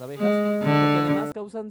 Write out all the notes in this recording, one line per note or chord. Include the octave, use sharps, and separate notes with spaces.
G#3
D3